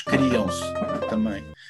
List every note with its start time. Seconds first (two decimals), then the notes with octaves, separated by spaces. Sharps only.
0.07 F2 C3 F3 C4 D5
0.21 D5
0.34 C5
0.48 D5
0.62 D#5
0.75 D#5
0.88 D5
1.02 C5
1.16 D#2 D#3 A3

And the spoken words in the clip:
criam-se também,